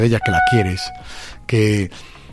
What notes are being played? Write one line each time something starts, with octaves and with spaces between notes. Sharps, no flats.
F#5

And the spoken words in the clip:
de ella, que la quieres, que,